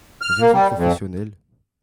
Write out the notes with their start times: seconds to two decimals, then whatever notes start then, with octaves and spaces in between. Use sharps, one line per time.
0.22 F6
0.41 A#3
0.53 G3
0.77 F2